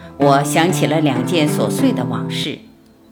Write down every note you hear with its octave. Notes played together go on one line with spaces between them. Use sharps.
D3
D3
C3 E3
D3 G3
C3 E3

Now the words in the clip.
我想起了两件琐碎的往事。